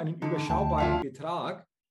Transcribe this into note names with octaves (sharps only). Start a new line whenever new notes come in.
G#2 D3 D#4
D2 G5 A5
F3 F#3 D4 F4 E5 F5